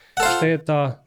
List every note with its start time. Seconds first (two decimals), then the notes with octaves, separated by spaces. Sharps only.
0.17 F#5
0.20 A4
0.23 C5
0.26 F4